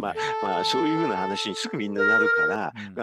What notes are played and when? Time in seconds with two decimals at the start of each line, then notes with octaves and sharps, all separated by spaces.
0.14 A4
1.97 A#4
2.21 A#4
2.34 A#4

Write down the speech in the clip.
だかまあそういうふうな話にすぐみんななるから、うん。